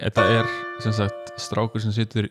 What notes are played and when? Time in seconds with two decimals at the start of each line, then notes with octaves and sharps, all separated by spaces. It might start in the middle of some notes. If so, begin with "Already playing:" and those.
0.16 F4 D5 C#6 F#6